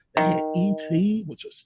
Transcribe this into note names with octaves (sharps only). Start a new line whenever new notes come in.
D#3